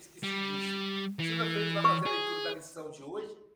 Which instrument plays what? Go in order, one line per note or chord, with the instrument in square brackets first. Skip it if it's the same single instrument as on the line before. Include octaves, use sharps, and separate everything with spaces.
[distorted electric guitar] G3
E3
[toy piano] B4 C#6
[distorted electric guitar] G#4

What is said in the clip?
esquecer disso. Silvia Freitas vai fazer a leitura da lição de hoje,